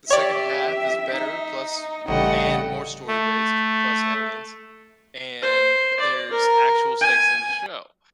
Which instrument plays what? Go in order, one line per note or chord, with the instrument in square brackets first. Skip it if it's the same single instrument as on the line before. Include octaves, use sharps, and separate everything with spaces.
[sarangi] G4 [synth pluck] C#5 D5 [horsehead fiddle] E5
[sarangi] D#4
[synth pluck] A1 [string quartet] C#3 G3 A3 [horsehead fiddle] D#5 [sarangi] F#5
[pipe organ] A3
[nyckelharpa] C5
D5
A#4
G#5